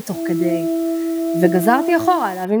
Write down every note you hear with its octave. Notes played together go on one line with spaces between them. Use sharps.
E4 E5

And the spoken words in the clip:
תוך כדי, וגזרתי אחורה להבין